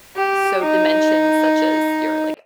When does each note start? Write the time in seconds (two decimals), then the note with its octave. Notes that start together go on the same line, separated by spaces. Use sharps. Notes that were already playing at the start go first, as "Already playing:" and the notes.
0.16 G4
0.62 D#4